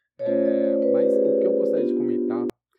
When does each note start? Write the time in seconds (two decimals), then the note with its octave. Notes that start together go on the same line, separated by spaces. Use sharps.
0.19 C#5
0.26 A3 C#4 F4 C5
0.45 D5
0.65 C5
0.82 B4
1.02 G4
1.13 G#4
1.25 G4
1.77 B3 D4 F4 G4